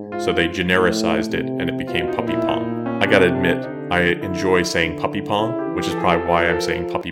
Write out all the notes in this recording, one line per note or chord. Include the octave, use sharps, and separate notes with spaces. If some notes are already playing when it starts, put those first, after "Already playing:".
Already playing: G#2
F4
A2
C3
B2 F4
D#4
A#2
E4
A#2 D#4
C#4
C3 D4
D4
D3 D#4
E4
D3
C#3 E4
G4
E3
G4
A4
F3 G#4
A4
A4
A#4
A4
A#4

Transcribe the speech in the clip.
So they genericized it and it became Puppy Pong. I gotta admit, I enjoy saying Puppy Pong, which is probably why I'm saying Puppy